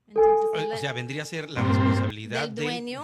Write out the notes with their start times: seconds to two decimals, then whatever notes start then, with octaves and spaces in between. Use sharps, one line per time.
0.16 A4 G#5
1.57 G2 A#2 C4